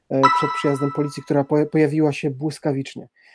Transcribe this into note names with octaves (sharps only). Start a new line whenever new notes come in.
B5 E6 B6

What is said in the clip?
przed przyjazdem policji, która pojawiła się błyskawicznie.